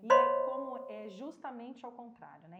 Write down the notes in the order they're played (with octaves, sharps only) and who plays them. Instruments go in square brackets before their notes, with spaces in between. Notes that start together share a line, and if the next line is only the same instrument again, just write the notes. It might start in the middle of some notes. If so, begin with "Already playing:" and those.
[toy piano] C5 C#5 D#5 F5 B5 C6